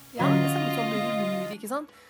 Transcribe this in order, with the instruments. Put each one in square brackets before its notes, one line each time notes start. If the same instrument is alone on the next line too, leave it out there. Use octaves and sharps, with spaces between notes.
[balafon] D3 C#4 C#5 [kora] F#3 [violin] F4 [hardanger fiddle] D#5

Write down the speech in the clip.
Ja, det samme som rullur, ikke sant.